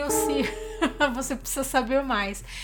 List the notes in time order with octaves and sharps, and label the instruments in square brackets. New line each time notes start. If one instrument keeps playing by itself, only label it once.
[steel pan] D#4 G#4 A4